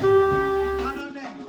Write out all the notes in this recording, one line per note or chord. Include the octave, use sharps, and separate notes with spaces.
G4